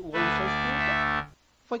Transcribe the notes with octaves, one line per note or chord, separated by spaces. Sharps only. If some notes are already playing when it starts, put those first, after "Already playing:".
D2 D3 A3 B4
D5
E5